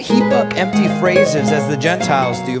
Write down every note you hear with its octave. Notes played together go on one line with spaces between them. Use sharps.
A#2 G#3 A#4
B4
C#5
F5
D#3 G#3 F#5
D#5
F5
D#5
C#5
D#5
A#2 G#3 F5
F5
C#5
D#5
B2 F#3 A#3 F5
F5
F#5
F5